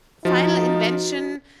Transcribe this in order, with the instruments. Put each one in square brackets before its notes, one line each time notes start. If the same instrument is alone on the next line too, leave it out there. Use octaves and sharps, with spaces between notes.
[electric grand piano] F3 [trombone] D#4 [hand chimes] F#4 A6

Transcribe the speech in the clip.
final invention,